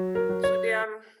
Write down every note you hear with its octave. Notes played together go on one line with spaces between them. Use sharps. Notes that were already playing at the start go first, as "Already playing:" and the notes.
Already playing: F#3
A#4
F#3
C#5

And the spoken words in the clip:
zu deren